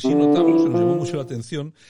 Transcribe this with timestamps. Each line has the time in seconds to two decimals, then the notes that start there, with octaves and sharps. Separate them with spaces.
0.04 C3
0.11 D3
0.37 F3
0.42 E3
0.73 F3